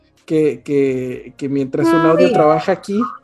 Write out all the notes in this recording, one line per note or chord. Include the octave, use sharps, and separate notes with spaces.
E4
D5
F#5